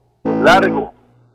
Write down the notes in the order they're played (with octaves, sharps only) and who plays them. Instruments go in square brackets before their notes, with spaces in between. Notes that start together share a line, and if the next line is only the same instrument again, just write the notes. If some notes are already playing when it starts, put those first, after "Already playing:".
[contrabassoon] A1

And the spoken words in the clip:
pues largo.